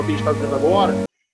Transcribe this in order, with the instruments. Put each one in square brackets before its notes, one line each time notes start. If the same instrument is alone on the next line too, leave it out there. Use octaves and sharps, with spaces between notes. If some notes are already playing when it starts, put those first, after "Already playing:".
Already playing: [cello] G#2
[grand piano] A#3
C#4 E4
[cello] G2 [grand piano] A#3